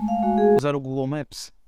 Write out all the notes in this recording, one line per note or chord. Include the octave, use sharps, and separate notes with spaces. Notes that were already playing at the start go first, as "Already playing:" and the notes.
Already playing: G#3 A3
F5
G#3 F#4
G#4